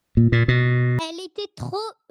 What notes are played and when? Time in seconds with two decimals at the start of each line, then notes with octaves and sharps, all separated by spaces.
0.17 A#2
0.32 A#2
0.48 B2